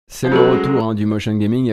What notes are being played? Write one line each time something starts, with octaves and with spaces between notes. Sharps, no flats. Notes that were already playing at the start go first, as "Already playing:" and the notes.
F3
F#3 C#4 F#4 A4
G#3
G#3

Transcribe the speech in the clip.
C'est le retour hein, du motion gaming.